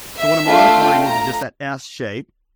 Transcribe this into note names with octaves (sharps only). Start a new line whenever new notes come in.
E5
A3 D4 F4 A4
G5
A#5